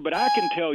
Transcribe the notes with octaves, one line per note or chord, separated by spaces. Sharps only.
G#5